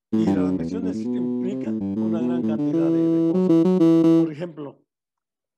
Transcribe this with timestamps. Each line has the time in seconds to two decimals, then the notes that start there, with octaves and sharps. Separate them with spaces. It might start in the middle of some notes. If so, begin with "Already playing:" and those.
0.12 A2
0.26 G2
0.35 F#2
0.58 E2
0.70 F#2
0.82 F#2
0.93 A2
1.04 B2
1.51 C3
1.66 A2
1.80 G2
1.96 A2
2.19 B2
2.43 A2
2.58 D3
2.73 E3
3.33 F#3
3.49 E3
3.64 F#3
3.79 E3
4.03 E3